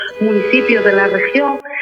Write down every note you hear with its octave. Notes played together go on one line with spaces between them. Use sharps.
G#4 B4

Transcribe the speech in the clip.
municipios de la región,